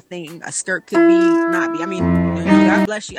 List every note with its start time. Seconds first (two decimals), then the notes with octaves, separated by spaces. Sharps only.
0.94 E4
1.99 F2
2.43 G3 D#4